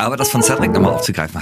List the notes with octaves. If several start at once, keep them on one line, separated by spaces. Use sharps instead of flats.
G#4 F#7
E4 A4 A#4
C2 F2 A3
A#2 C#3 F#3 G3 D#4 A4
B4 D#5 E5